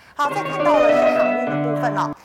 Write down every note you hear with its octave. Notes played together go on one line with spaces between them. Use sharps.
C5
D#3 C#5
C#5
D4 D5
D#5
B3 E5
D#5
B3 E5
D3
F#3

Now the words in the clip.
好，再看到的是航运的部分哦